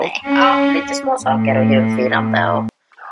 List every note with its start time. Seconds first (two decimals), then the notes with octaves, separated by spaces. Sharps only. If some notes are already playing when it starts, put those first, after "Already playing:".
0.26 C#4
1.21 A2